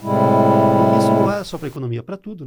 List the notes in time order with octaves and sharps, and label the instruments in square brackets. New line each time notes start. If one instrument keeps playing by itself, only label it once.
[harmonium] A2 C3 G3 G#3 E4